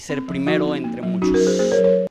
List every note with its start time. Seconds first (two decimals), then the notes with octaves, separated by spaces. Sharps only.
0.10 C4
0.28 F3
0.47 F3 D#4 F#4
0.66 C4
0.84 A#3
1.03 F#3
1.22 C#4 D#4 F#4
1.34 F#4 A#4
1.41 F#3
1.47 G#4 C5
1.59 A#3 G#4 C5
1.72 A#4 C#5
1.78 F#3
1.84 A#4 C#5